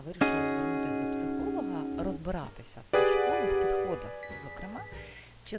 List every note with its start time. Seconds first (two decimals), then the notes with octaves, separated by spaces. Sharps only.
0.21 C#4 D#4 F#4 G#4 D#5
2.93 G4 G#4 B4 D5 F#5
4.23 B6